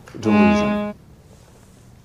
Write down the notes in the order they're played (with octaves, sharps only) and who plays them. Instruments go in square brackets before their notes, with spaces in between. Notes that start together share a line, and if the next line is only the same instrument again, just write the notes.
[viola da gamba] G#3